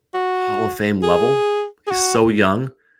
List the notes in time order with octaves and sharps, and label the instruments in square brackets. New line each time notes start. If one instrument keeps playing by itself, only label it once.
[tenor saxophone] F#4
G#4
G#4
F#4